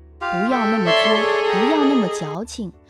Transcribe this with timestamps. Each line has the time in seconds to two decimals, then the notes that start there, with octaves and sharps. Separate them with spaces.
0.21 F4 G4 F5
0.51 A4 E5 G5
0.87 C#5 D5 E5 C6
1.17 G#4
1.49 G4 A#5 D#6
1.81 D#5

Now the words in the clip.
不要那么作，不要那么矫情。